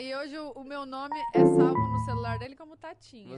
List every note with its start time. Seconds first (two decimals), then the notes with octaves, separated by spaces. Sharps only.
1.12 A#5
1.35 D#3 F#3 C4 C#4 F4 A4
1.75 D#2 A2 B5